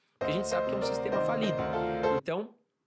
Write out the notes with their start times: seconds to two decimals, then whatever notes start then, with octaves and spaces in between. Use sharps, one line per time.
0.21 D2 C5 D#5
0.52 C5 D#5
0.67 C3
0.81 A#4 D5
1.12 D#3 C5 D#5
1.43 C5 D#5
1.59 D2
1.73 F4 A4
2.03 A4 C5